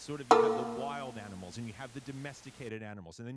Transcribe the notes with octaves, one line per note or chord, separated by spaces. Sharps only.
A#3 F4 A4